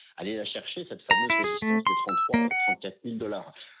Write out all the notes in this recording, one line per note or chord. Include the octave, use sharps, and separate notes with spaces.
A#5
E4
G#4
A3
C6
E6
A#3
F#5